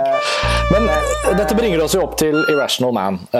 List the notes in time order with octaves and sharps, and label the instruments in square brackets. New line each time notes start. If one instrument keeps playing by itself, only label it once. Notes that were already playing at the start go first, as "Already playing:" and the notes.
[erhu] D5
[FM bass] A#1
[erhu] F6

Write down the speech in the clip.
Eh, Men uh, dette bringer oss jo opp til Irrational Man,